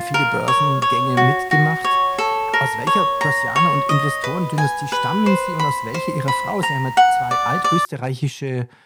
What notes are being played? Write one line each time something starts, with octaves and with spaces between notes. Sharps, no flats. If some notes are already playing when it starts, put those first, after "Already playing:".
Already playing: F4
A#4
C#5
C#5
F#4
F#4
C#5
A4
A#4
C#5
A#5
C#5
D#5
B4
G#5
B4
C5
B5
C5
B5
A#5
F#5
D5
D5